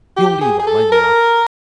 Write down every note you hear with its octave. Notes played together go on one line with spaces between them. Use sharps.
G4
G#4
G#4
A4
A#4